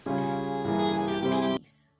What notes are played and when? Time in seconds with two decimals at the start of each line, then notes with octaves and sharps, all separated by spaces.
0.06 C#3 G3 C#4 F4 G#4
0.64 G2 E3 A#3 G#4
0.79 G#4
0.93 G#4
1.08 G4
1.22 C3 G3 C4 E4 G4
1.32 G#4
1.41 G4